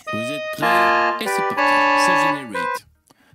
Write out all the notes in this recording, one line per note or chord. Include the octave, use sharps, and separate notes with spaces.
D#5 D#6
A#3 F4 D#5 G#5 A5 F6
G4 B4 D5
D4 C#5 G#5 A5 B5
B4 C5